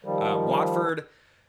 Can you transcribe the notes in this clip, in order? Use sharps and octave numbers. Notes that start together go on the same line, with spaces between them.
D#3 F3 G3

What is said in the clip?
Uh, Watford,